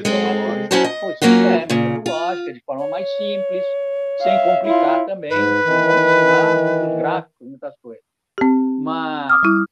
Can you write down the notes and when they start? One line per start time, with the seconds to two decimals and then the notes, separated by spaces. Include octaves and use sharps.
0.05 G#3 C4 A4
0.71 F#3 C#4 E4 F#4 C5 A5
0.84 D#5
1.22 F#3 A#3 C#4 F4 F#4
1.70 A#2 C#3
2.06 F4
2.79 C#5
4.21 E5 F5
4.65 E4 F4
5.30 G#2 B4
5.64 D#3 E3
8.38 C4 G4
9.30 D6 D#6 F6
9.43 G3 E4